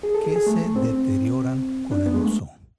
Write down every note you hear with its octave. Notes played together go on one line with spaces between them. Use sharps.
G#4
A4
G#4
G#4
A3
A3
C4
D4
B3
G#3
A3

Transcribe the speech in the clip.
que se deterioran con el uso.